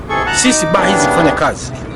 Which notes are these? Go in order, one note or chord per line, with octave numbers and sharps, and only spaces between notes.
F2 C3 E3 G#4 A4 C#6
D2 F#5 A5 A#5 F#6
D#4 D6
C#3 E3 G3 A#3 B3 D4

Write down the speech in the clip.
Sisi baa hizi kufanya kazi,